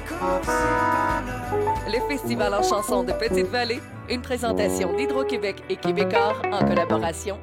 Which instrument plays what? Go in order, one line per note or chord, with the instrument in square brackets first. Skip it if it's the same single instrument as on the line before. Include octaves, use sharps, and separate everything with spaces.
[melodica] F#3 C#4
B3 D#4 E4 B4
[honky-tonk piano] G#4
A5
A4
A#2
B4
F#4
C6
B3
D5
F#3
[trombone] F#2
G#4
[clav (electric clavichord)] F3
F#3
A#4
C5
F#4
C#2
C5
A2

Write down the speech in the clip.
commencer par là. Le Festival en chanson de Petite-Vallée, une présentation d'Hydro-Québec et Québecor en collaboration